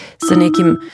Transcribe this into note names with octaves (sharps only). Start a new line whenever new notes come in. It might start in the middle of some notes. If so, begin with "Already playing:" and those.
E4
D#4
E4